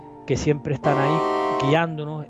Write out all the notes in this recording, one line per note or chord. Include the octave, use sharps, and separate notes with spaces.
A3 C4 D#4 F#4 G4 C6